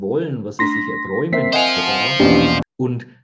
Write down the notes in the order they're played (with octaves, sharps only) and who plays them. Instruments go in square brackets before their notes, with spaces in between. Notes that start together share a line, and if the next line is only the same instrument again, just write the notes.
[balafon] A3 D4 [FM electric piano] C6 A#6 B6
[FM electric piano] A#3 B6 C7 [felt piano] C4 A#4 E5
[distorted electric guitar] C5 F5 [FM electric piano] D#5 F#5 G#5
[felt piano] A#1 E2 B2 [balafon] A#3 C#4 [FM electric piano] D4 E4 G4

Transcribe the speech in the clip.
wollen, was sie sich erträumen etc. Und